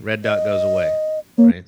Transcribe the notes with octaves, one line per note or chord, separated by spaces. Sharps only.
D#5
A#3 C#5